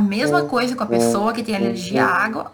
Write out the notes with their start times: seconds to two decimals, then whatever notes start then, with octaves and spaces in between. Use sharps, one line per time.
0.23 D3
0.90 A#2
1.59 A#2
1.93 C3